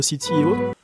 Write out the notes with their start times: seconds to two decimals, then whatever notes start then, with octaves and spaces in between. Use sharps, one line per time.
0.24 G#2 F#3 B3 B4